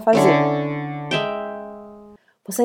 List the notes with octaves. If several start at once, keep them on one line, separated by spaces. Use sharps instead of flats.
D3 C#4 E4
G#3 E5 G5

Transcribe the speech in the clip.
fazer. Você